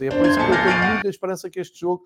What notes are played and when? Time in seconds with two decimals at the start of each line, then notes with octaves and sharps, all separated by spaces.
0.11 D4 C5
0.24 C6 G6 G#6
0.37 B1 A#2 G#5 A5 C#7
0.52 F6 G6 A6 A#6 C7
0.67 C#6 F6 A6 C7 D7 D#7
0.82 F#5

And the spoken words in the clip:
É por isso que eu tenho muita esperança que este jogo